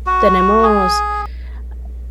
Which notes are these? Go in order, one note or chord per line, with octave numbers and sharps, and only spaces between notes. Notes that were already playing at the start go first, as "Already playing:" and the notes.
F#4
G#4